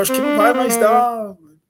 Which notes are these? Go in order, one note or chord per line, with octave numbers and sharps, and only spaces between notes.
C4
D4
D4
C4
A#3
A3